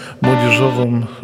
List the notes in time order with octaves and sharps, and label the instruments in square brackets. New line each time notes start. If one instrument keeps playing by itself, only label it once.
[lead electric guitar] G3 [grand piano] D4